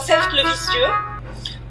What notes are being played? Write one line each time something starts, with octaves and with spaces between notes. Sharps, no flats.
E4
F#4
E4
F#4
F#4
G#4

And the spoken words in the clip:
cercle vicieux